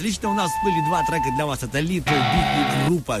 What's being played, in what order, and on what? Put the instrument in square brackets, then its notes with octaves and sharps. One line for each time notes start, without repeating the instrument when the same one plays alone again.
[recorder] A5
[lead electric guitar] C#2 [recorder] F#5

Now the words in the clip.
лично у нас всплыли два трека для вас. Это Little Big и группа